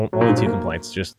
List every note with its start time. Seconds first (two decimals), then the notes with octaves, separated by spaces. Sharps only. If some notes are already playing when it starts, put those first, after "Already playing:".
0.13 F#3
0.21 A#2
0.29 G#2
0.38 F#3
0.46 A#3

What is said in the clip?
only two complaints. Just